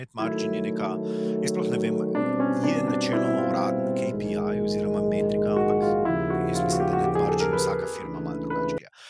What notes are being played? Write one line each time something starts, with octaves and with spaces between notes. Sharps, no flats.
D#3 F#3 A3 E4
B2 G3 C4 D4
C#4
D4
D4
E4
E4
F4
A#1 G#2 D#3 G#3
F#4
F4
D#2 C#3 F3 E4
F#4
F4
F#4
G4
F#4
G4
G#4
A4
A#4
B4
C#2 C#3 E3 A3 D4
B4